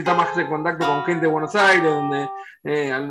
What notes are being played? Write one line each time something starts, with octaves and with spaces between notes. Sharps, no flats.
G#4 A4 C5
F#4 F5 B5 D#6
G4 A#5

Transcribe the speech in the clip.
está más en contacto con gente de Buenos Aires, donde eh,